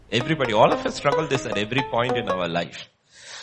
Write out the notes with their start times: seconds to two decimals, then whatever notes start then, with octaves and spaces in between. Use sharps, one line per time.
0.20 D#4
0.45 A#4
0.72 C4
1.12 B4
1.35 D#4
1.52 D#5
1.78 A4
2.09 B3
2.30 C#5